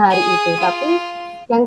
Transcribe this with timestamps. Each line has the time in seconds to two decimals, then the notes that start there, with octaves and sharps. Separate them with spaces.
0.10 G#4 D#6
0.60 F4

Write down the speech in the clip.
hari itu. Tapi yang